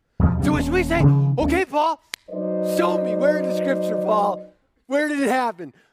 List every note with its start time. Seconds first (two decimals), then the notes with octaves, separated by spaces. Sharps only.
0.19 E2 B2 F3
0.38 G2 C3 E3 F#3
0.52 D#1 C#4
1.00 C3 D#3 F3
1.39 D2 A#3 C#4
2.30 F#3 D#4 B4 C5 D5 D#5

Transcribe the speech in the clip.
To which we say, okay, Paul, show me where in the scripture, Paul, where did it happen?